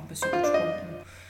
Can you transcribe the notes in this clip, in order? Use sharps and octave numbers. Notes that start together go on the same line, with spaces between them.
C5
F4
D4
D#5